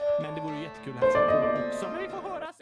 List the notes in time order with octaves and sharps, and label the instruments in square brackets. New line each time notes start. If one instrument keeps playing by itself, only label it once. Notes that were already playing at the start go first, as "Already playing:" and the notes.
Already playing: [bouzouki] D4
A2
A3
A2
[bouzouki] F3 [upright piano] C5
[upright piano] D5
[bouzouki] F3 [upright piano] D#5
[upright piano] D5
[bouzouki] A3
F4
E3